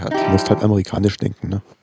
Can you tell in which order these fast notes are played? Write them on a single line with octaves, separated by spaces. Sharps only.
D#4 G4 E4 F3 G3